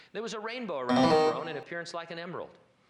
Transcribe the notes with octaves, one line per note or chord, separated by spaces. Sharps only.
B2
C3
E3
D#3